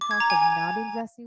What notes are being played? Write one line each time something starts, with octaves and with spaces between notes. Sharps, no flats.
D6
G#6
A#5
G#5